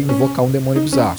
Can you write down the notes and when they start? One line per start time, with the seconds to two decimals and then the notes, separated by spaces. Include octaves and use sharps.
0.09 C#4
0.76 D#4
0.92 C#4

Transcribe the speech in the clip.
invocar um demônio bizarro.